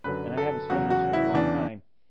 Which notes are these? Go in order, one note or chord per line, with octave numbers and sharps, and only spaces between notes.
F#2 D3 F#3 B4
A4
E2 C#3 F#3 F#4
F#4
E4
E2 C#3 E3 D4